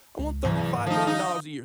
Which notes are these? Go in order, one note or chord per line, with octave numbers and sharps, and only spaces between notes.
C#2
E2 G#2 C3 F#3
D#3 F3 D#4
D#4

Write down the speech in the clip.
want $35 million a year.